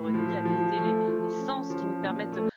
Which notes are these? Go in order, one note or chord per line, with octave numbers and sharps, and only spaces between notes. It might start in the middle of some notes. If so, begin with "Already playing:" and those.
Already playing: A2
F3
F3
A3
F3
C#4
F3
A#2
A3